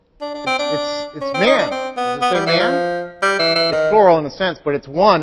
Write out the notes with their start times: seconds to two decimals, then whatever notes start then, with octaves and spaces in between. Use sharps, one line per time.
0.21 D4
0.34 D4
0.46 C4
0.59 D4
1.21 C#4
1.34 C4
1.46 D#4
1.59 D4
1.71 C4
1.97 B3
2.21 B3
2.34 G3
2.46 E3
2.59 F3
3.22 G3
3.39 E3
3.55 E3
3.72 D#3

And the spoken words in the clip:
it's, it's, it's man. Does it say man? It's plural in a sense, but it's one.